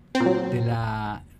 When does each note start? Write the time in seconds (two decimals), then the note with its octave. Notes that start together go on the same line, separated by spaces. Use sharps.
0.15 C4
0.20 A#2
0.26 F#3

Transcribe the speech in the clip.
de la,